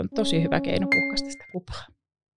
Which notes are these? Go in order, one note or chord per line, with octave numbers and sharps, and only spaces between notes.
C#4
C7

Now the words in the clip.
on tosi hyvä keino puhkaista sitä kuplaa